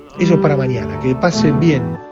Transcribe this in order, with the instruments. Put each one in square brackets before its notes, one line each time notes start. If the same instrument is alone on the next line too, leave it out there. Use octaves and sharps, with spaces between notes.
[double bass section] D2 G3
D2 A3
E2 B2 A3
E3